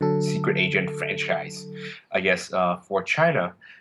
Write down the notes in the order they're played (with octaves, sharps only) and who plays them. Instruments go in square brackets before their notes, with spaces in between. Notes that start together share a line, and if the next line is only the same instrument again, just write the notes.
[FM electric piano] D3 F#3 A4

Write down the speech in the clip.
secret agent franchise, I guess, uh, for China.